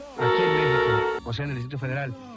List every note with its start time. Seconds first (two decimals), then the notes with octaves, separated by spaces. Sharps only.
0.19 F#4 A4 A#4